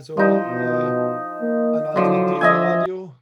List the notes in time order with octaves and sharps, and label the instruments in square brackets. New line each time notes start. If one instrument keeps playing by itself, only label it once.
[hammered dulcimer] F3 D#4 [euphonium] G3
[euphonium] B2
A#3
[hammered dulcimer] D3 F3 [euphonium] F#3
[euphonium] F3 [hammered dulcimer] D#5 E5 G#5